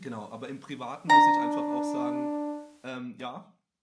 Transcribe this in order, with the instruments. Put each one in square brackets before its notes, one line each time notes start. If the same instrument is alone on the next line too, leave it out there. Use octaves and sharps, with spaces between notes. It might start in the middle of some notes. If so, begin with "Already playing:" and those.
[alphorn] D4 [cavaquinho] A#5